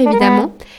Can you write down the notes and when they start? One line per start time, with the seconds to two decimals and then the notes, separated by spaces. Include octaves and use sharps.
0.06 D4
0.13 A#4
0.20 B3